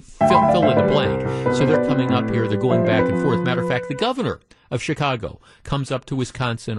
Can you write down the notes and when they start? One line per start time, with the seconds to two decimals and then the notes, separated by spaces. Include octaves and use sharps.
0.21 D2 E5 G5
0.30 C6
0.34 G5 B5
0.41 D2 E5
0.48 D5 F5
0.62 D2 C5 E5
0.77 B4 D5
0.83 G3
0.90 C5
1.04 C2
1.25 C2
1.46 B2 B4
1.60 C5
1.66 B2
1.73 B4 D5
1.88 C4
2.08 A2
2.29 G3
2.50 G3
2.70 F3 C5 E5
2.84 C5
2.91 C4
2.99 B4
3.12 F3
3.33 F3